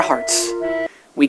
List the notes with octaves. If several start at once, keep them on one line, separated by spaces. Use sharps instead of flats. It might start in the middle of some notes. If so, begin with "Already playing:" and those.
Already playing: E5
A#4
F4
A#4
E4 E5